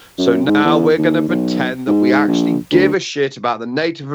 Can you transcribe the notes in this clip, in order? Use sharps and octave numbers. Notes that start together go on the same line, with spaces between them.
F#2
G#2
E2
D#2
B1
G#2
A#1
D2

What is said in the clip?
So now we're going to pretend that we actually give a shit about the Native